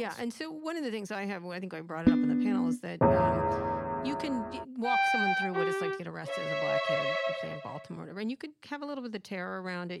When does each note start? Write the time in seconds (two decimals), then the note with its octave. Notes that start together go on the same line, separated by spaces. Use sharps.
2.07 B3 D4
3.01 G1 E2 A2
4.86 G5
5.55 G4
6.25 C#5 E5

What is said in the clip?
Yeah, and so one of the things I have, I think I brought it up in the panel, is that. Um, you can walk someone through what it's like to get arrested as a black kid, say in Baltimore, and you could have a little bit of terror around it.